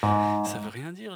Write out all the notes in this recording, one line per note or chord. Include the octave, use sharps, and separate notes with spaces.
G#2